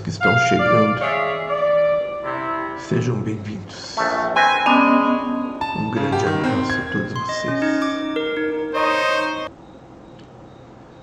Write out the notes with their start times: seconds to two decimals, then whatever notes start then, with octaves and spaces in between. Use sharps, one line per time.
0.21 F5
0.59 D5
1.01 G#3 G#4 C#5 D5 E5 F5
1.50 D5
2.24 C3 E4
3.97 A#1 A3
4.36 C4 B4 G#5
4.66 G#3 B3 C#4 D4 D#5
5.61 A5
5.96 C#3
6.12 G4
6.27 D#3
6.44 C4
6.70 G#6
7.16 C6
7.29 D#5
7.48 C#4
7.62 D#4
7.82 D6
8.16 A#4
8.37 D#4
8.75 D#4 C5 C#5 D#5